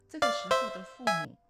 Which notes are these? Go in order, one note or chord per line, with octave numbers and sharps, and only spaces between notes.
D5 F5
C5 E5
E5 G#5